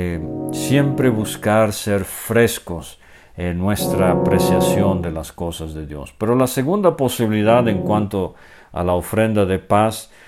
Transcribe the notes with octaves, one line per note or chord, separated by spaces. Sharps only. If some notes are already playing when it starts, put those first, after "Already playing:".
F#2 C#3 F#3 A#3 D#4
F2 C#3 F#3 B3
F2 C#3 F#3